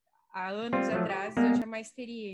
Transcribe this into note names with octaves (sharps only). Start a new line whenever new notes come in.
G3 C4 F4
F3 F#3 A3
G4
G3 G#3 A#3 B3